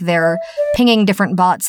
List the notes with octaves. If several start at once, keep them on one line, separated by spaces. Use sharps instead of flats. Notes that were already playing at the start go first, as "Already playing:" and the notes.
E5
D5